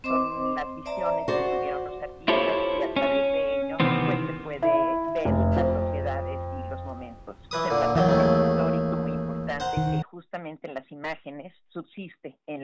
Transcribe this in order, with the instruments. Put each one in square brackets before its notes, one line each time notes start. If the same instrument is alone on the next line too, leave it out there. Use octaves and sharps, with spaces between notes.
[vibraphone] C4 C5 D#5 C6 D6
C5 D5 E5 A5 A#5
[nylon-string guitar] F#4 C5 D5
[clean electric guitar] E4 F4 G4 A4 C5 C#5
C#4
C3 D#3 E3 B3 C4
[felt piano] E4
F1
F2
[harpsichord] E3 B4 D#6
A#2 D3
[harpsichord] D#2 F#3 G5 [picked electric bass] E3
[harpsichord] D#2 C#3 A3
C5 F#5 A#5
[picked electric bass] D#3